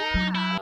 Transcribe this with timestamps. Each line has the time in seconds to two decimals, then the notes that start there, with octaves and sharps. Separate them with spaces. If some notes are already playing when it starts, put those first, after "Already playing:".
Already playing: D#4
0.14 F#3
0.35 E4